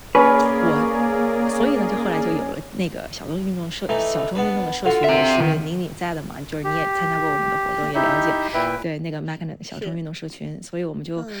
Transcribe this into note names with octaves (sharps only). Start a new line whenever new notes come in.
A#3 C#4 G#4 A#4 B4 D5
E3 A3 D#4
B3 D4 B4
D3 F4 F#4
C4 E5
D#3
G4
D#4 E4 G4 E5 G6
A#2 E4 B4 E5 G5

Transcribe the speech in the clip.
我。所以呢，就后来就有了那个小众运动社、小众运动的社群，也是你你在的嘛，就是你也参加过我们的活动，也了解，对那个 Magnet 小众运动社群，所以我们就